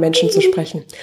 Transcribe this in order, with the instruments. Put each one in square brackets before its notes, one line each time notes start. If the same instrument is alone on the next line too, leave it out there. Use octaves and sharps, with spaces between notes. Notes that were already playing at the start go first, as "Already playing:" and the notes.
[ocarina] B4
A4
G4
F#4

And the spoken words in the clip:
Menschen zu sprechen.